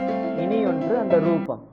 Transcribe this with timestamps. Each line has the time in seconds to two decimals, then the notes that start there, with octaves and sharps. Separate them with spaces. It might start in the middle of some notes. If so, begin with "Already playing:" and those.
Already playing: G3 C4 F5
0.08 A3
0.23 E4
0.38 C4
0.52 C4
0.66 C4
0.81 E4
0.95 C4
1.10 G3 E5
1.25 G3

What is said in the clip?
இனி ஒன்று அந்த ரூபம்.